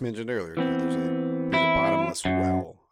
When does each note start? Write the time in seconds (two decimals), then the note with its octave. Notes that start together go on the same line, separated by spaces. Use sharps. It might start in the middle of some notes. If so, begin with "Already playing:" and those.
0.57 E3 B3 C4
1.54 E4
2.25 F#2